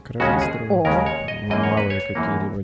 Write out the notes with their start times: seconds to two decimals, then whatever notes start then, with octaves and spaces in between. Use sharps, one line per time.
0.20 D#2 C#3 G#3 C#4 F#4
0.42 G#4
0.85 D#2 C#3 G#3 C#4 A#4
1.06 C#5
1.28 D#5
1.50 F#2 E3 A#3 D#5
1.63 C#5
1.77 B4
1.90 C#5
2.15 F#2 E3 A#3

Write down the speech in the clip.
Корабли строю. О, Малые какие-либо